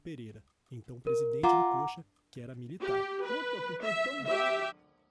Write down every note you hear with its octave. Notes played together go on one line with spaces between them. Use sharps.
A#4
F4 F#5 A#5 D6
G4
B4
E5
G4 E5